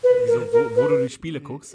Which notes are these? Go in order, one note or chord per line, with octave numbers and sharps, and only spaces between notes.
B4
A#4
A#4
B4